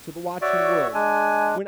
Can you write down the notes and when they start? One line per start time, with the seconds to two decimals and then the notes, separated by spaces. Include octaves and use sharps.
0.41 F#4 C#5 D5 E5
0.94 G#3 D4 G#5